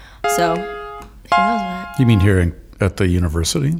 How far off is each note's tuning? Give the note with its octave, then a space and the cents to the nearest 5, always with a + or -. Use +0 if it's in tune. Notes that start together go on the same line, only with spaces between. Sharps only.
G#4 +0 F5 +0
F5 +0 G#5 +5 C6 +20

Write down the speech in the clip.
So who knows what? You mean here in, at the university?